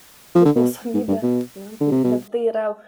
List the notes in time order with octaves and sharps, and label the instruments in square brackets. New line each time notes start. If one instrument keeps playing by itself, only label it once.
[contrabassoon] F3
D3
B2
G#2
G2
B2
D3
C3
B2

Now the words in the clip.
priklausomybė, ne? Tai, bet tai yra